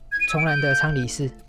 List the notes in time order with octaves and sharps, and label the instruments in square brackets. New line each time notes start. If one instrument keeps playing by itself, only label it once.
[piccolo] G#6
D#7
E6
D7
G6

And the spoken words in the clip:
重兰的昌黎寺。